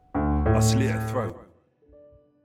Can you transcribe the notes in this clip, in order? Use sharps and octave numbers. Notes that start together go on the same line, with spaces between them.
D2
A2